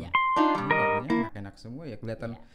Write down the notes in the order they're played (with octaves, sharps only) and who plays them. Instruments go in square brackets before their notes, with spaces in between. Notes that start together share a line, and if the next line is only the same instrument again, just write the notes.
[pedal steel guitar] C6
[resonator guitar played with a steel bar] D4 D#4 F4
G2 G3
[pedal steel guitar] A#4 D#5
[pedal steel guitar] A#3 [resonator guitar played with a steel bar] E4